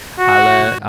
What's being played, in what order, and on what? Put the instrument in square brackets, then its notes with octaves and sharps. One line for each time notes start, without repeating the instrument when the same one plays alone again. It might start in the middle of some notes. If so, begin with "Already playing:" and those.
[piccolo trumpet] F#4